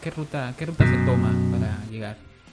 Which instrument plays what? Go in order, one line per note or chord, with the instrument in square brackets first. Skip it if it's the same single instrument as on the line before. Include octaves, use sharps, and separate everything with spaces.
[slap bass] F#2 B2